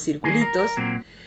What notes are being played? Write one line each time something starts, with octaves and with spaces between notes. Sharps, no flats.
D#3 A#3 G#4
A#4
A#4
A#2 F#3 A#3 C4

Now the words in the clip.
circulitos,